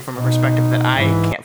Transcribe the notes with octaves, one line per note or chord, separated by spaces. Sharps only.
B2 D#4
G#2 E3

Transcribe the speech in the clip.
from a perspective that I can't